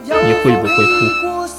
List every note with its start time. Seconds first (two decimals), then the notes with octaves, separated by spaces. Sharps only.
0.12 A4
0.66 E6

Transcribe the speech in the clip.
你会不会哭？